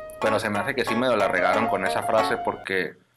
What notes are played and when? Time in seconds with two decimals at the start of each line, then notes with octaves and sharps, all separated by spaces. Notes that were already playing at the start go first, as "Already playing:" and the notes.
Already playing: D#5
0.22 A3 C#4
0.55 F#3
0.87 A3 C#4
1.20 F#3 F5
1.38 D#5
1.42 F5
1.53 A3 C#4
1.64 F5
1.85 A#3 D#5
2.02 F5
2.18 C#4 F#4 A4 F#5
2.35 F5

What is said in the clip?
pero se me hace que sí me la regaron con esa frase porque